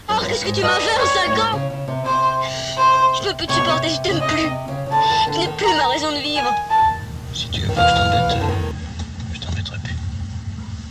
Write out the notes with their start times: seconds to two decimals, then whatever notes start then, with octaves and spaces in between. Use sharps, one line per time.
0.09 F#2
0.20 F#2
0.27 G2
0.44 G#2
0.62 G2 D#5
0.98 C#5
1.27 A2
1.34 G#2
1.52 C#3
1.70 C#3
1.88 C3
2.05 C3 C5
2.77 C5
3.49 C3 C#5
3.59 B2
3.68 C3
4.10 C#3
4.20 C3 D#5
4.44 C3
4.68 C#3
4.86 C#3
4.91 D3 A5
5.10 D#3
5.27 D3
5.46 D#3
5.63 D#3 A#5
6.35 G#5
6.70 A5
7.69 D#3
7.77 E3 F5
8.13 E3
8.31 D#3
8.41 D3
8.48 D#3